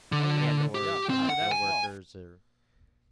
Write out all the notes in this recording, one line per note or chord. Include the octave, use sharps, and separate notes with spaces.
D3
G4
C4
F#5
G#5